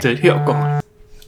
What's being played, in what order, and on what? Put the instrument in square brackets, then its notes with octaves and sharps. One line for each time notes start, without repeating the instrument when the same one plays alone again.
[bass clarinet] D3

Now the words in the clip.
Giới thiệu câu hỏi.